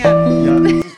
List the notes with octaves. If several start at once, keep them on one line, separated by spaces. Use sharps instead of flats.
E3 D5
B3 E4
E3